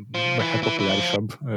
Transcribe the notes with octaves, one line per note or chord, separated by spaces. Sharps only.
F3
E3
E3
E3
F3